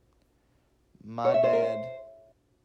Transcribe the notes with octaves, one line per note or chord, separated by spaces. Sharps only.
C#5
E5
C5
A#4
C5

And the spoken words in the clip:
My dad